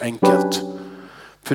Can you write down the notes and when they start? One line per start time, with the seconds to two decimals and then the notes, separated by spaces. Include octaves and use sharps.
0.22 F#3 C#4 D4 G4 B4 C#5